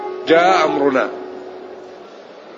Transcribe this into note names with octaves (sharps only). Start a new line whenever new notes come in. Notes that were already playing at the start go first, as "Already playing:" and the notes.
Already playing: F#4 G#4
E4 F#4
F4
E4 F#4
F#4 G#4
G4 A4
F#4 G#4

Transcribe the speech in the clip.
جاء أمرنا.